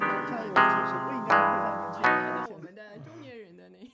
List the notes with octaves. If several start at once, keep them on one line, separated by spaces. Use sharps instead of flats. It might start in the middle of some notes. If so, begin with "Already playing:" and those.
Already playing: D#3 G#3 B3 D4 G4
C3 F3 G#3
G2 E3 G#3
B2 F#3 B3 D#4